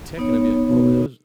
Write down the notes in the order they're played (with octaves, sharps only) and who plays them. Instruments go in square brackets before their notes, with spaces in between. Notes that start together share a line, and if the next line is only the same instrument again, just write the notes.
[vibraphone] B3 D#4 C#5
[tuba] B2